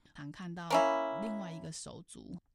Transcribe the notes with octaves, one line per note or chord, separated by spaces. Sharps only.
A#3 C#4 E4